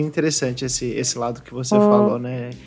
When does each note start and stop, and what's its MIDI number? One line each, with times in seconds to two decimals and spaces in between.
1.71 2.07 56